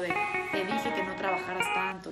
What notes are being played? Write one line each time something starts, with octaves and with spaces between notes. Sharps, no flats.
F#4
G#4
F#4
D#4
C#4
C#4
D#4
F#4
A#4
G#4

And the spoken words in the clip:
de, te dije que no trabajaras tanto,